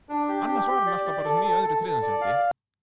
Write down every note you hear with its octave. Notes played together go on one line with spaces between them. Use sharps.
D4
G4
G4
G4
D5
D5
A4
A4
A4
A4
D5
F5